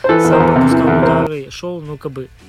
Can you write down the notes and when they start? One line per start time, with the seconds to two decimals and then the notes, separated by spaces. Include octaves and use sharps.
0.04 C5
0.09 E3 A4 B4
0.24 E2
0.32 A#4 C5
0.40 E2
0.56 C3
0.71 E3
0.87 E2
1.02 A#4 C5